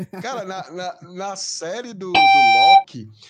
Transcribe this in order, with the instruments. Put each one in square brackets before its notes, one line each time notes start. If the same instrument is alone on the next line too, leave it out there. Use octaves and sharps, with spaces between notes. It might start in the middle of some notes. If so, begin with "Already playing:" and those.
[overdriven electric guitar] G5